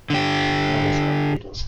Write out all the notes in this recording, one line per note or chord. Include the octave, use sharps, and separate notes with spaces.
D3 G4